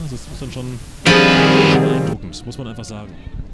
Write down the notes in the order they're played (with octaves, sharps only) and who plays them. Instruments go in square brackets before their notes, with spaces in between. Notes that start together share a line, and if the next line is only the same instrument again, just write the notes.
[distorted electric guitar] F#2 B4 [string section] D#3 G3 C4 [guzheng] F3 [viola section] G#4